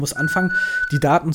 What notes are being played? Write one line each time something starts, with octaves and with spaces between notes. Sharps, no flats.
F#6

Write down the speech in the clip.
muss anfangen, die Daten